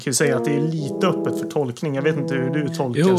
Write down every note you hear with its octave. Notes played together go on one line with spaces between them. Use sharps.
A#3 F4
A2 E3 G3 G#3 E4
E3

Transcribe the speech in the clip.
kan ju säga att det är lite öppet för tolkning. Jag vet inte hur du tolkar Jo.